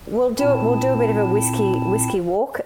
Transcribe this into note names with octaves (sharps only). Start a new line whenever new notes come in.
A#2 C4 E4 A5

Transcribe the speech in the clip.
We'll do it. We'll do a bit of a whiskey whiskey walk.